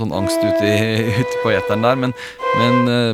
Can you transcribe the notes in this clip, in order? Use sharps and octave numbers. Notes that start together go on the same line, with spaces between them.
E4
B4
B4 C5